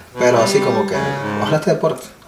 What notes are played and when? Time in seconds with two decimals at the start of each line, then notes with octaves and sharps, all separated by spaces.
0.13 B2
0.34 G3
0.92 C#3
1.20 G#2